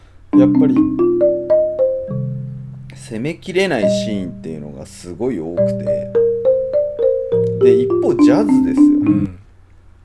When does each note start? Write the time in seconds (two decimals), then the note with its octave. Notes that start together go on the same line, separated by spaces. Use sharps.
0.33 C3 G3 D4
0.55 C4
0.77 D#4
0.99 F4
1.21 D5
1.50 D#5
1.79 C5
2.08 C3 D#3 G3
3.82 A#2 G3 D#5
5.57 A#2 G3 D5
5.87 D5
6.15 A#4
6.45 C5
6.74 D5
6.99 A#4
7.03 C5
7.32 A2 F3 A#4
7.61 G4
7.90 F4
8.19 D4
8.49 C4
8.78 D4
9.07 C3 D#3 G3 D#4